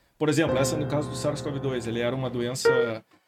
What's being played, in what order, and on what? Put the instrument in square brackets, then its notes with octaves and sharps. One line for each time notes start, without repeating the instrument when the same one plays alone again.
[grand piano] D1 B2 C5
[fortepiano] A#4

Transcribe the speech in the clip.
Por exemplo, essa no caso do SARS-CoV-2, ele era uma doença